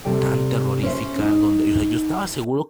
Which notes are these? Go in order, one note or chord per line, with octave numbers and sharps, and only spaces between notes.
C3 G3 A4 D5 G5
C#4 C5 E5
D#4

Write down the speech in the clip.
tan terrorífica donde, o sea, yo estaba seguro